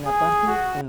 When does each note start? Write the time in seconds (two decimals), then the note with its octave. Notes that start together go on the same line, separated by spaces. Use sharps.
0.06 G#4
0.47 F#4